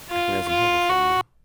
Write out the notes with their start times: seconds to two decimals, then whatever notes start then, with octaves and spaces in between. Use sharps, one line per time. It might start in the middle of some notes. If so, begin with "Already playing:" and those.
0.10 F4
0.49 F4
0.89 F#4